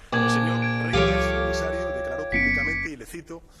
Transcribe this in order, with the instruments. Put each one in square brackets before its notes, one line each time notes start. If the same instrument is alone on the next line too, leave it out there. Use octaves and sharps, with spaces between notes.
[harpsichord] A#1 [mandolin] D5 [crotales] D6 G#6
[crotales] G#6 D7
[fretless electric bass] C#2 E3 F#3 [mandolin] F4 A4 C#5 [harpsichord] G4
[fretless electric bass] F#1 B3 C#4 [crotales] B6 C#7 D7